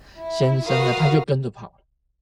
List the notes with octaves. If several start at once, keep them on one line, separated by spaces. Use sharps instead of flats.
E4
F#4 A#4 B4 F5 D#6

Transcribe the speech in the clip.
先生啊，他就跟着跑。